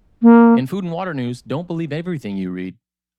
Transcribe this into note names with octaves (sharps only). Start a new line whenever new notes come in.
A#3